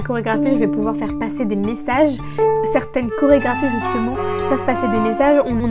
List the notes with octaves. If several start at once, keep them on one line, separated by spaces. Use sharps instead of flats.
D4
A4
A4
C4 A5
F#4
F#3 G#4
C#4 F4